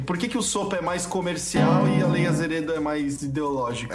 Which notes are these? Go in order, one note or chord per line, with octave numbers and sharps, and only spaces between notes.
D3 D#3 G#3 B3 C#4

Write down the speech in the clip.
Por que, que o sopa é mais comercial e a lei Azeredo é mais ideológica?